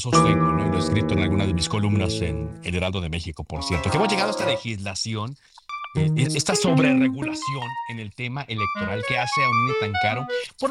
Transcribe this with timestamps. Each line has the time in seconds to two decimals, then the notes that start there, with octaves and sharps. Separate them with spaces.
0.13 D#2 E3 D6
1.92 A2
3.56 C#3 C#6
3.72 C3 C5 E5
3.88 D#3 F3 A#3
4.19 C#4
4.39 A2 G3
5.69 D6
5.97 D#3
6.52 G#4
6.68 C4
7.22 D#4
7.42 C6
7.62 A#5
8.58 D6
8.75 G#3
8.89 B4
9.03 C#5
9.17 G#5
9.32 C#6
9.52 D6
9.69 A4
9.94 F#5
10.10 B3
10.28 B4